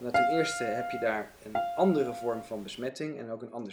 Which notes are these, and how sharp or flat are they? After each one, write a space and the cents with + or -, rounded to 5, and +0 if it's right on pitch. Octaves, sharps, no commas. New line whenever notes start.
F5 +0
F5 -10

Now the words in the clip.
Nou, ten eerste heb je daar een andere vorm van besmetting en ook een ander